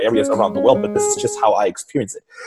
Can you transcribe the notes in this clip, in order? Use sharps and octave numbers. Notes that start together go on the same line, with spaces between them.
C#4
G#3
C#4
G#3
G#4
G#4